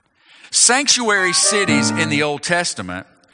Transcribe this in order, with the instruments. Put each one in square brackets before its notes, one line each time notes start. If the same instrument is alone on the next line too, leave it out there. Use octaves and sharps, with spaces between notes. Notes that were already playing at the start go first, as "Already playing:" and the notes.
[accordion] G5 C#6
G4 D5 D#5
[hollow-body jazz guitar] A2 [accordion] D4 A#4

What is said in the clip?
sanctuary cities in the Old Testament